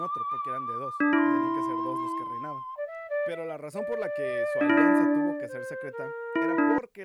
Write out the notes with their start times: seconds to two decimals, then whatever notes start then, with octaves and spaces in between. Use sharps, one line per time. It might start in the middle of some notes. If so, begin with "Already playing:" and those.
Already playing: D6
1.00 D4
1.13 E4 D6
1.18 C6
2.77 D5
2.87 E5
3.10 D5
3.30 E5
3.74 D5
4.61 D4
4.70 E4
4.78 D4
5.48 C5
5.92 A#4
6.35 E4
6.58 D4